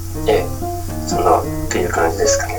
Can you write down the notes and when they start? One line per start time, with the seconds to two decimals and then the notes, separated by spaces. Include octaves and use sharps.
0.15 D#3
0.34 C3
0.62 F4
0.88 D#2
1.11 F4
1.44 D#3
1.69 A#2
1.96 G4
2.24 C#5